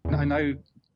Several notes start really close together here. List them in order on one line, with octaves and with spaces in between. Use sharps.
E2 A#2 D3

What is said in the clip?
I know